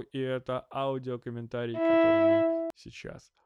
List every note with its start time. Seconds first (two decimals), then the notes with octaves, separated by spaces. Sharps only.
1.78 E4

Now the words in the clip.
и это аудиокомментарий, который мы сейчас